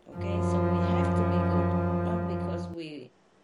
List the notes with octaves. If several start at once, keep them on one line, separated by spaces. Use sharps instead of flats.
F#2 F3